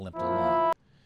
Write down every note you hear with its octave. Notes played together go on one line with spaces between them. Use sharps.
A#2 F3 A#3 E4